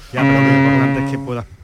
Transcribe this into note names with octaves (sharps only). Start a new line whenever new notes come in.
C#3